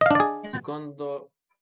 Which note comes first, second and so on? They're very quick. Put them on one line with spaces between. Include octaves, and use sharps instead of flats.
D#5 F5 D4 D5 G#4